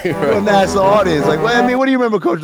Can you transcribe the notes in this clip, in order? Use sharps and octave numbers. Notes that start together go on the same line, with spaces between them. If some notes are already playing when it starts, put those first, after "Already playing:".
E3 G3
G2
E3 G3
E2
C#3 E3 G3
E2
C#3 E3 G3
D#3
G3 B3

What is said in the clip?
to a right. national audience. Like, well, I mean, what do you remember, Coach?